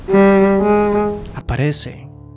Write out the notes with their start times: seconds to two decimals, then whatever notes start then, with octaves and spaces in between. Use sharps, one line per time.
0.10 G3
0.61 G#3